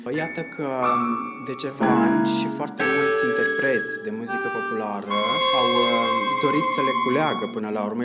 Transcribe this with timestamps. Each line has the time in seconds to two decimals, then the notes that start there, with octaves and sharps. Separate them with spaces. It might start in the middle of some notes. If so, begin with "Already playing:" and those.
0.14 A6 C#7
0.82 C#6 D6 E6
1.80 C#3 G#3 A#3 E4 F#6 G#6
2.80 G4 A4 G#6
4.29 G4
5.10 C5 C6 C#6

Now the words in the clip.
Iată că de ceva ani și foarte mulți interpreți de muzică populară au uh, dorit să le culeagă până la urmă.